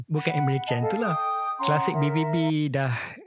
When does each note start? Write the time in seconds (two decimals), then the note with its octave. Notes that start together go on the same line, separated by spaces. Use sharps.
0.16 F#5 B5
0.67 D#5 G#5 A5
0.82 A4 F5
1.02 G5 D#6
1.59 C#4 F#5 A#5 C6
1.94 A#4 E5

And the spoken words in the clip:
Bukan Emre Can tu lah klasik BVB dah